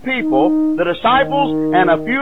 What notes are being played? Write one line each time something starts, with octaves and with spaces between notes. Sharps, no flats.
D#4
D#3